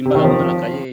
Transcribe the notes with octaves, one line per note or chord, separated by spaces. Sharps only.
C3
D#3
F3